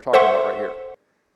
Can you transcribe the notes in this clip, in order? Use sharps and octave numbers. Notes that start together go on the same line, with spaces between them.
A4 C5 E5 F#5 C6 C#6